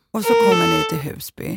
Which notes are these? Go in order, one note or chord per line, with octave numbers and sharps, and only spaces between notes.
A#4
A4